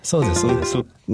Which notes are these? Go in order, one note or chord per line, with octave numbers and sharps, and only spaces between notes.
F3
F4
G4
F4